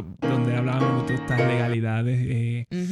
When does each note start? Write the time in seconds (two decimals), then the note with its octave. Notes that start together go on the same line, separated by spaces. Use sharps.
0.22 D#3 A#3 C#4
0.80 D#3 A#3 C#4 C#6
1.09 A#6
1.31 A#6
1.37 A#2 A#3 D#4 C#7